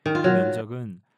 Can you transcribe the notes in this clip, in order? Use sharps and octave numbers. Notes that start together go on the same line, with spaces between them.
D#3
F4
F#3